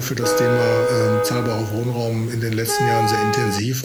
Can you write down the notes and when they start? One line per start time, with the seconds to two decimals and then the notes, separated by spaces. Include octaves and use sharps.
0.22 D#4 G#4 B4
2.69 G#4